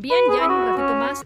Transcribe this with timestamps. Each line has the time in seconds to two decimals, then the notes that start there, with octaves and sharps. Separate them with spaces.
0.10 B4
0.29 G#4
0.40 E4
0.49 F#4
0.78 C#4